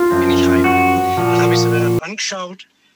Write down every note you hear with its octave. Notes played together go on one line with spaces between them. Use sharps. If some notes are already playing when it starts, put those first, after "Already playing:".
Already playing: F4
F#2 F3 C4
F#4
A#2 F3 A#3